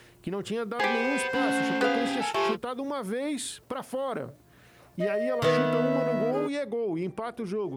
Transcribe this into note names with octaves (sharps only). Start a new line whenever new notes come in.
B3 G4 G#4 C5
A3 C#4 F#5
B3 G4 G#4 F5
A4 A#4 G#5
F3 A3 G4 G#5
D#5
D#3 B3 E5
G#4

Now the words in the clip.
que não tinha dado nenhum espaço. A Chapecoense tinha chutado uma vez para fora. E aí ela chuta uma no gol e é gol, e empata o jogo.